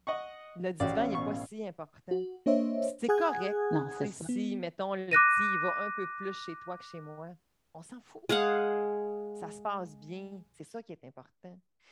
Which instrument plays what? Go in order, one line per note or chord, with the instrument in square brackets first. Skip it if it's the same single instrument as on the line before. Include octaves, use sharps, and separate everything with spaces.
[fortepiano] D#5 F#5 C#6
[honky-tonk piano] A1 C#5 F5 [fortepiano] F#4 G4 D5
[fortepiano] B2 C#6
[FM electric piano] F#4
A#3 D4 C5 C#5 D#5 E5
G#4 F#5 G#5 D#6 F#6 G#6
B3
[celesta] D6 F#6 A#6 D#7
[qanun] G#3 G#4 F5 F#5